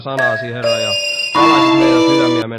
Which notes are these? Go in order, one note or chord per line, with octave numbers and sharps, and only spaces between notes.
E5 G#6
D5 D#7 F7
D#4 E4 F5 A5 B5 C#6 F#6
B4 D5